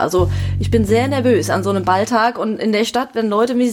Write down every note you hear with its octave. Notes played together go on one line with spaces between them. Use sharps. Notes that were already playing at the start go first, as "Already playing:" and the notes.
F#1
G#2